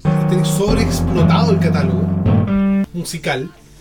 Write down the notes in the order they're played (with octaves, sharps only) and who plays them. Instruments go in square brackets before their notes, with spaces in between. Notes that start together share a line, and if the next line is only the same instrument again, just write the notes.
[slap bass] D#3 F#3
E1 F2 C3
F#2 E3 F3 G#3
G2 A#2 D#3 A3
G3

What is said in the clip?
estén sobreexplotado el catálogo musical,